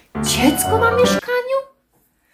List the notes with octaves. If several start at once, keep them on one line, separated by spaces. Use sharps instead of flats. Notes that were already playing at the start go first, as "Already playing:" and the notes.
D2
F#7
F#5
F#2
C5
D6
G3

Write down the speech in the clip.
dziecko na mieszkaniu?